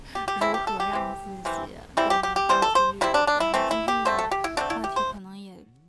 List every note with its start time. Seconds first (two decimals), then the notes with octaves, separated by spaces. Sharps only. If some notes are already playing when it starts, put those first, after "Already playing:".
0.15 G4
0.28 G4
0.41 E3 A3 C4 E4
0.54 G4
0.67 A4
0.80 G4
0.93 E3 C4
1.45 C3 E3 C4
1.97 E3 G3 C4 E4
2.10 G4
2.23 G4
2.36 G4
2.49 C3 E3 G3 C5
2.62 A4
2.75 C5
3.01 C3 G3 C4 E4
3.14 D4
3.27 D4
3.40 E4
3.54 E3 A3 C4
3.71 E4
3.88 G4
4.05 D3 A3 C4 C5
4.19 A4
4.31 G4
4.44 E4
4.57 D3 A3 C4 D4
4.70 E4
4.84 G4
4.96 C5